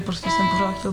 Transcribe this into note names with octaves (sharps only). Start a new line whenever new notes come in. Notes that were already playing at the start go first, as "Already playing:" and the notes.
E4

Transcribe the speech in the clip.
prostě jsem pořád chtěl